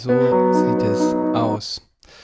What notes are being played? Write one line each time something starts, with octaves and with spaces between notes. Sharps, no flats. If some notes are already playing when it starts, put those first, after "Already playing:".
B3
F#3
D#4
B3
D#4
D#4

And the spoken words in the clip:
So sieht es aus.